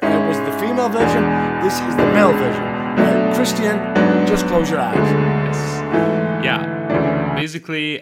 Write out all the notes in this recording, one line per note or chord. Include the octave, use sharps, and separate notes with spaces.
G#2 G#3 C#4 E4
E2 B2 G#3 D4
C#2 B2 G#3 D4
B2 F#3 A3 D4
G#2 F#3 B3 D4
D2 D3 G#3
G#2 E3 A3
D2 C#3 E3 A3 D4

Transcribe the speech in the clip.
uh, was the female version. This is the male version. Uh, Christian, just close your eyes. Yes, yeah. Basically,